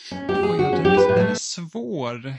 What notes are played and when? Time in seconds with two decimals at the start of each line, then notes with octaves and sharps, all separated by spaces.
0.11 C#4
0.29 G4
0.43 G#4
0.59 F#4
0.73 C#4
0.85 G4
0.97 B4
1.09 A2
1.20 A3